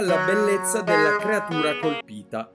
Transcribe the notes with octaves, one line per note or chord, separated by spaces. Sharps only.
F#3
G#3
G#3
B3
A#3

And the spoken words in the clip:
la bellezza della creatura colpita.